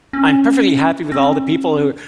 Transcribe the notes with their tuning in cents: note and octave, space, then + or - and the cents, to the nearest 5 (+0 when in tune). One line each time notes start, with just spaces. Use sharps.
C#4 -15
C#4 -45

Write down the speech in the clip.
I'm perfectly happy with all the people who are